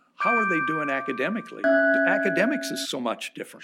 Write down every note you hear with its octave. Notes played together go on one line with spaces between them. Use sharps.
D6 G6 D7
C#4 E5 F#6 G#6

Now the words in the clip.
how are they doing academically. Academics is so much different.